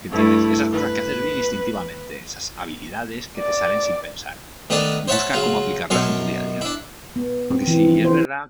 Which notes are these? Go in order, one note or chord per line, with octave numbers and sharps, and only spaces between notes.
G2 A3 E4
B4
D5
D#3 A3 B3 D4 A4
C5 C#5 E5 F#5 A5 B5
C#3 F#3 F4
F#2 B2 A4 A#4 C6 C#6
D4 E4
B3
C4
E3
F3
C5